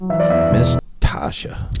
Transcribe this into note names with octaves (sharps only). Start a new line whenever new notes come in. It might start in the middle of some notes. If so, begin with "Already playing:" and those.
Already playing: F#3
E3 E5
D5
E2 E5
E1